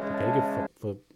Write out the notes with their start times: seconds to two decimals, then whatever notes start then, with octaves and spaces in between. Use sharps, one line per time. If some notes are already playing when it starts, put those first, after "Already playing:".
Already playing: C#3 E3 G#3 C#4
0.14 A5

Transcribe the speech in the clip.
De kan ikke for, for,